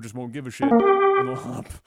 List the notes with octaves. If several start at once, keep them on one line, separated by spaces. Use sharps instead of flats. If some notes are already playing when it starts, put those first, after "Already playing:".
C#4
A#3
G4